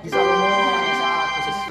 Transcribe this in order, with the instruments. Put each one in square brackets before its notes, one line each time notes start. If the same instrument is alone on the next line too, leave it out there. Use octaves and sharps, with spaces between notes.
[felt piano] G4 B4 [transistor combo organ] G5 [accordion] C6